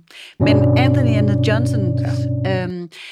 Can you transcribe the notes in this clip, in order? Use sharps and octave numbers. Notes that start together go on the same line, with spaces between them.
G2 B2 D3 C#4 D4 D5